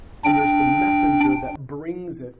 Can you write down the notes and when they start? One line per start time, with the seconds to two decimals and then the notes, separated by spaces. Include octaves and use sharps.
0.25 D4 G5